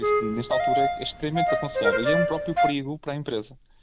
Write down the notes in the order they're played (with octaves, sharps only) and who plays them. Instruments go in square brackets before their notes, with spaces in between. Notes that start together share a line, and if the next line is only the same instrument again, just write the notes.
[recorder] G#4
D#5
F5
F5
D#5
C5
A#4
C5
D5
F5